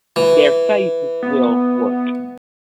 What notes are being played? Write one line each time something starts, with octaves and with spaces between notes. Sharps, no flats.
E3
B3